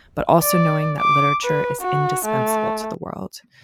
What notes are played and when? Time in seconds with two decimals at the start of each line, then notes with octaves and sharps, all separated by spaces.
0.42 D5
1.00 D6
1.44 B4
1.81 F#4
2.25 A3